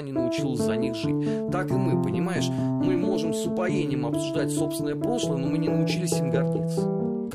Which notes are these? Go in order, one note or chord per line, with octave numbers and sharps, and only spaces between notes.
E4
D3
A3
E4
D3
A3
D3
C3
F3
F3
C3
C3
D4
A3
A3
A3
D3
D3
E4
D3
E4
D3
E4
E3
D4
E3
E3
E3
E3
E3
G3
A#3